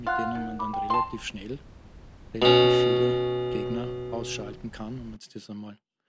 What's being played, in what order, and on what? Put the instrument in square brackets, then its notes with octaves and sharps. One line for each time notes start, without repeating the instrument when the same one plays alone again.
[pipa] F4 [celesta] F#5 F#6
[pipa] D#3
[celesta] B5 D6
G5
[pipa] A5 C6
[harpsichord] B2 C#4